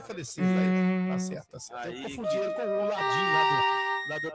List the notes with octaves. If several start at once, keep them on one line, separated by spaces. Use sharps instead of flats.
F#3
D#5
G4 A#5 A#6